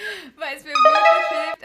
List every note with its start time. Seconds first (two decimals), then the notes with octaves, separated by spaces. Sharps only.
0.75 D#6
0.85 D#5
0.95 G#5
1.05 E5